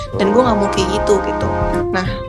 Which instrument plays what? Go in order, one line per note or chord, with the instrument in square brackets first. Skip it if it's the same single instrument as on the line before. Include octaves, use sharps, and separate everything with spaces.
[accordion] F3 G#3 D#4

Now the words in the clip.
Dan gue nggak mau kayak gitu gitu. Nah